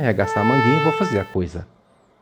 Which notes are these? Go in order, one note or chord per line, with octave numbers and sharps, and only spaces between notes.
A4